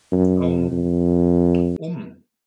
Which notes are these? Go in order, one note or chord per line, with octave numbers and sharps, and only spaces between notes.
F#2
F2
F2